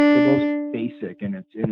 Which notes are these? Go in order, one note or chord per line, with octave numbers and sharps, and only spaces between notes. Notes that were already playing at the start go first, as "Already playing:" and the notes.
Already playing: D4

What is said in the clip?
the most basic and it's in